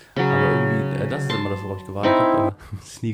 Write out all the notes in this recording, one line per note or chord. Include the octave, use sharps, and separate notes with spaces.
C#3 F#3
A5 C6
C4 D#4 E4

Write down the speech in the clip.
Aber irgendwie, äh, das ist immer das, worauf ich gewartet habe, aber es ist nie